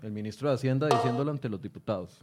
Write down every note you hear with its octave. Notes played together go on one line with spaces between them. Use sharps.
A#3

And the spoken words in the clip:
El ministro de Hacienda diciéndolo ante los diputados.